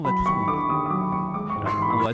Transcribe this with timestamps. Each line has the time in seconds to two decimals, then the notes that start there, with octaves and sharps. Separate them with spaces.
0.05 F#3 B5
0.26 D#2 C#6
0.47 D3 D6
0.69 D#2 D#6
0.86 D#6
0.90 F#3 D6
1.12 D#2 C#6
1.34 G#3 D6
1.50 C#6
1.56 G#2
1.66 C6
1.77 E3 B5
1.90 B5